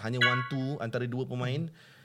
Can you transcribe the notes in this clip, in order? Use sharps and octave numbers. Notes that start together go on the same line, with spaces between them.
C#6 F6 F#6 G#6 B6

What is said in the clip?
Hanya one two antara dua pemain